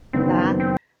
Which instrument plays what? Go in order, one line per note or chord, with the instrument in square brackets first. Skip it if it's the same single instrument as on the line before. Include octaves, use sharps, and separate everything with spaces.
[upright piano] F#1 F#2 D#3 F#3 B3 [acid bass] C4
[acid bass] C4